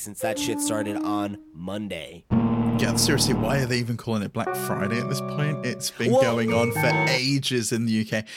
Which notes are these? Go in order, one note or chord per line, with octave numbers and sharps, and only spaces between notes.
C5
D4
D#4
D#1 A#2 A3 A#3
C3 G3 F#4 C#5 D6
A3 G#4
F2 G#2 A#4 D6 C#7
D#3 G5 A5 C#7
A2 F#3 F#4 A#4 B4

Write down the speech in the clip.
since that shit started on Monday?" Yeah, seriously, why are they even calling it Black Friday at this point? It's been Well- going on for ages in the UK.